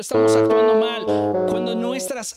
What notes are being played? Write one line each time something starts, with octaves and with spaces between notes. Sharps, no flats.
A2
A3
G#2
F#3